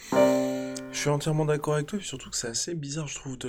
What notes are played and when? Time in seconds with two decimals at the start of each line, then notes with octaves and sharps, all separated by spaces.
0.12 C3 A#4 D5